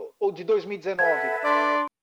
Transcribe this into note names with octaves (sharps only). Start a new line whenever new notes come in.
A4 B4 E5 F#5 G#6
D4 D5 C6